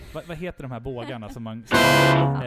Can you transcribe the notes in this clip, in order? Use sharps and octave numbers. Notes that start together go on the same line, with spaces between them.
C#2 C#3 F3 B3 E4 B4 C5 F#6